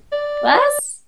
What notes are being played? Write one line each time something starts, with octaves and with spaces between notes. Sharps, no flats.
D5